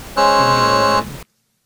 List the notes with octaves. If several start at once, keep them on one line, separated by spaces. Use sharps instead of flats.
G#3 C#4 C5 C#5 E6 F#6